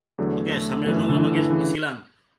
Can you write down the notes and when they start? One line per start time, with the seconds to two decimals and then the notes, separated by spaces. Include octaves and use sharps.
0.18 E2 D3 F#3 A3
0.52 A3
0.84 G1 F#2 E3 A3
1.09 D3
1.17 E3
1.35 E3
1.51 C#3 E3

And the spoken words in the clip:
Oke, sambil nunggu Mas Gilang.